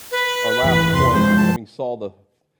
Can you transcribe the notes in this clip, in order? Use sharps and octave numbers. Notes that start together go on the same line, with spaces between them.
B4
A1 G2 E3
E2 C3 C6
G2 F3 G#3 C5
A5